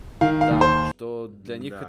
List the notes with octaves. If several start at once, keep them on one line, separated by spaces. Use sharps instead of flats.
D#3 F5
F5
D#2
C5